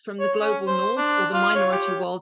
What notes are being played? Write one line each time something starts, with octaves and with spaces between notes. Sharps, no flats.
C#5
C#4
C5
D4
F4
C#5
G4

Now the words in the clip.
from the global north or the minority world